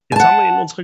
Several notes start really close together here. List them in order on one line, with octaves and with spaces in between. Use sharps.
G#5 A5 F#5